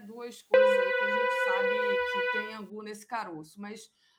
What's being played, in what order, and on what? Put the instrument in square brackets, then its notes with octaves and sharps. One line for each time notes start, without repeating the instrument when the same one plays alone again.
[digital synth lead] B4 [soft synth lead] C5